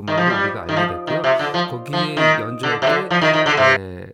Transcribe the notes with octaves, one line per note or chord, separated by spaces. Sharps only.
D#3
F3
G3
D#3
F3
D#3
C3
D3
F3
F3
D#3
D3
C3
D3
F3
D#3
D#3
D3
C3